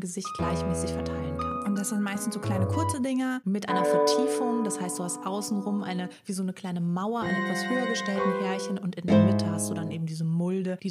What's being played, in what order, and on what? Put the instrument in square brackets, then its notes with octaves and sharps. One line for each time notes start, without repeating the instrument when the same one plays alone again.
[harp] D#6
E2
C#4
C#4
D#6
F#6
G#3
A2
G2
B5
[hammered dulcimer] D3 B3
[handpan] F3 G3 F4 [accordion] C5 [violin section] F#5 A#6
[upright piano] G4 B4 C#6
[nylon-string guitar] G#2 E4 C5